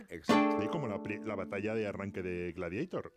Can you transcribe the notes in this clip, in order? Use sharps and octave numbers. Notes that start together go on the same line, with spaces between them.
A3 D4 G#4 A4 G5